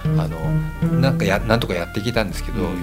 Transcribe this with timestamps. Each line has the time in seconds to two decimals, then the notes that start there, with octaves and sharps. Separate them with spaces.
0.05 D#3
0.44 D#3
0.82 E3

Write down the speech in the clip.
あのなんかやなんとかやってきたんですけど、うん。